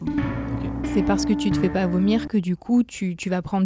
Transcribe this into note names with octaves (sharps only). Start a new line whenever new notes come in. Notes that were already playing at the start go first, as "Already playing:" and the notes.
D4
B1 A#2 C#4
D4
D2 D3